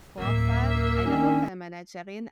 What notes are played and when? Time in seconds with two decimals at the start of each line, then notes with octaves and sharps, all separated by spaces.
0.18 D1 A#3 C#4 E5
1.06 D#3 C#4 D4